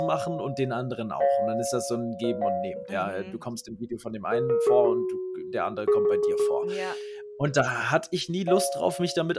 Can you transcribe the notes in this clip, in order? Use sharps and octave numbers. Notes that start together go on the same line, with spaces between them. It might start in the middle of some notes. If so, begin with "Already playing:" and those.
Already playing: C#5 F5
C#5 F5
B4 D#5
C#5 F5
C#5
B4
A#4
A#4
G#4
F#4
G#4
G#4
G#4
G#4
B4
C#5 F5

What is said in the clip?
machen und den anderen auch. Und dann ist das so ein Geben und Nehmen. Der, mhm. Du kommst im Video von dem einen vor und du, der andere kommt bei dir vor. Ja. Und da hatte ich nie Lust drauf, mich damit